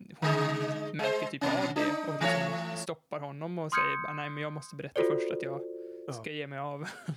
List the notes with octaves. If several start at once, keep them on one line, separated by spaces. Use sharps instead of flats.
D3 G#3 D#4
G#3 C5
B2 D#3 C#4
D4 D#4
E3 A3 C#5
C6 D#6 F6 G6 G#6 C#7
F4 F#4 A4 C5 D5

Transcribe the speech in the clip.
hon märker typ av det och liksom stoppar honom och säger nej men jag måste berätta först att jag ska ja. ge mig av.